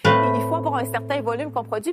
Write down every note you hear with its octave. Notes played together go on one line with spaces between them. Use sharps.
A2 A3 C4 B4 F5